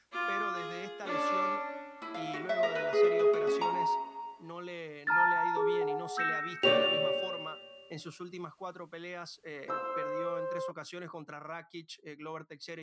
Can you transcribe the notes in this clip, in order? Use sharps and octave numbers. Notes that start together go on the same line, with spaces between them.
F4 D6
G#4
C#4 D4
E4
F5
F#4
E5
A#4
B4
G#4
E5
G#4
F#4
C#4
A#5
A5 A#5 F6 A6
G#4
F#5
E6 G6 A#6 C#7 E7
G4 C#5 D5 F7
C5 E6